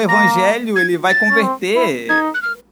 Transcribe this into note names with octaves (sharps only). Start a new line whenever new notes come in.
A#3 A#6
G#6
A6
C#4
C4
E4
D#4 G#6
F#6
F6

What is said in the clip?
evangelho ele vai converter